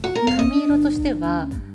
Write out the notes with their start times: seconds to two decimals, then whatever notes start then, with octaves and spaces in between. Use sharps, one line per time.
0.04 F#4
0.15 A#4
0.27 F5
0.39 D#5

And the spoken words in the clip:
髪色としては